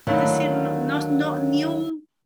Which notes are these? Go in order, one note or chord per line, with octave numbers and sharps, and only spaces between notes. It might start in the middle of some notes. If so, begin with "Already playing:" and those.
D#2 D3 D#3 F#3 A3 E4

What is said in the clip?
Es decir, no, no, no ni un